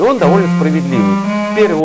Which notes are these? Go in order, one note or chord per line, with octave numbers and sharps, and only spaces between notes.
F3
G3
G#3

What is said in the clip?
он довольно справедливый. В первую